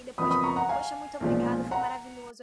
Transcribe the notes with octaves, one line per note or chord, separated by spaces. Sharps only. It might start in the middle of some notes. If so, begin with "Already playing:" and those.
F#1 F2 F3 B3 B5 D#6
B5 D#6
A#5 C#6
F#5 A#5
F5 G#5
B1 A#2 F3 G#3 C#4
F#5 A#5